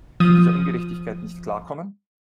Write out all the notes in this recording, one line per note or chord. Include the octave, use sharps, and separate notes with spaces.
F3 D#6